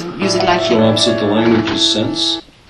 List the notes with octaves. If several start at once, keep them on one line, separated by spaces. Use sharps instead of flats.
A2 E3 D5
E5
F#5
E5
A2 E3 D5
E5
D5
C#5
E3 A4